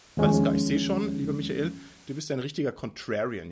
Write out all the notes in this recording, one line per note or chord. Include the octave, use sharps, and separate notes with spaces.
D#2 F3 G#3 C#4